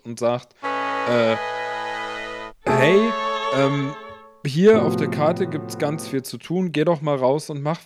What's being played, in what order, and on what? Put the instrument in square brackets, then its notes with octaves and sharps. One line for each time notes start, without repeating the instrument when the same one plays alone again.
[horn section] A2 B4 D#5 [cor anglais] C#4
[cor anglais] G#5
[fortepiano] A3 G#4 [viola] A4 C#5
[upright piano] A2 C3 F3 B3 F#4